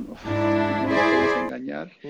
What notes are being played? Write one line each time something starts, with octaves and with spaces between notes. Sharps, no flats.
G#2 D4 E4
E4 G#4 C5 D5